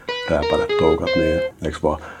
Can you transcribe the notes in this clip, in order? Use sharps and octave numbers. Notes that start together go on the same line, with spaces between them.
B4
A#4
G#4
C5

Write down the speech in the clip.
rääpälet toukat, niin eikö vaan?